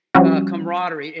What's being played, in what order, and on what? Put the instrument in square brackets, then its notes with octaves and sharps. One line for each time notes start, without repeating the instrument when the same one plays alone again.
[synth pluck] F3 G3 C#4 F#4